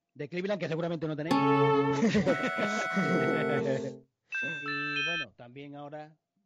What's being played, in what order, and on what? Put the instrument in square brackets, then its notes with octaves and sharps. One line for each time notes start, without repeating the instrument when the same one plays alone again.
[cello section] C#3 A4 [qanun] C#4
[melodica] E5 F#5
[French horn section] C3 A3 A#4
[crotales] G6 E7
E6 A6
D#7 G7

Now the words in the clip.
de Cleveland, que seguramente no tenéis. y bueno, también ahora